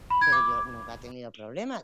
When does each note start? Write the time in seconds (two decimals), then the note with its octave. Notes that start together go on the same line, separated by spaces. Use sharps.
0.10 B5
0.21 G#6
0.32 D6